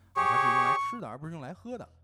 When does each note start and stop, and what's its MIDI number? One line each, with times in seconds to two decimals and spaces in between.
0.17 0.76 67
0.17 0.76 68
0.17 0.76 73
0.17 0.96 85